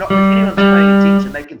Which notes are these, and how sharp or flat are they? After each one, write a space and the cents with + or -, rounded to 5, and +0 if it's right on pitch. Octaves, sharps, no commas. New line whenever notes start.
G3 -15
G3 +15